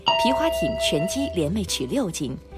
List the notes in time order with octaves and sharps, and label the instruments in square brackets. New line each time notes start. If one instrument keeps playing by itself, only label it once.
[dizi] E5 [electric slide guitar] A#5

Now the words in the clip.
皮划艇、拳击连袂取六金。